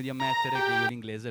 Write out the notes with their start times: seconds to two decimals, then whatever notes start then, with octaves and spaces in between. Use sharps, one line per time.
0.20 A#5
0.55 G4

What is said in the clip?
di ammettere che io l'inglese